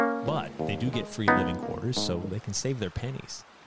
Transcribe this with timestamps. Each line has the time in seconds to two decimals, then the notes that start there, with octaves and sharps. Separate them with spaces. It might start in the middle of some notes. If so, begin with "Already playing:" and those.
Already playing: A#3 C#4
0.26 C#2
0.59 D#2
0.94 G#3
1.28 C#2 B3 D#4
1.63 A#3
1.97 G#2